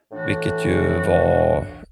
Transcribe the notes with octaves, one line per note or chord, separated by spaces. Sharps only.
A2 E3 D4 F#4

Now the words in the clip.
Vilket ju var